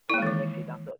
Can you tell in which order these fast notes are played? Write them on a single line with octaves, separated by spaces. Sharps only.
E4 A#3 G#3 E3 D#3